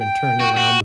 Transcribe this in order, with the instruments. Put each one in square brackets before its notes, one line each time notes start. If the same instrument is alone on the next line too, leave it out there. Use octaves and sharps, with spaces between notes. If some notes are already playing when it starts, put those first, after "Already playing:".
Already playing: [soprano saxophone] G5
[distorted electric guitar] F#4
F#4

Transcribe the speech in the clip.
and turn around the